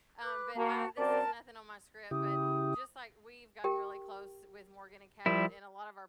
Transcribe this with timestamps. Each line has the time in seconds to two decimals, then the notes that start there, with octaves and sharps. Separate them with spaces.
0.22 B4 D6 F#6
0.56 A#3 F#4 A5
0.97 F#2 C4 A#4 D5 A5
2.11 C#3 E4 G4 D#6
3.64 G4 A#4 G5
5.26 F3 G3 E4 A#4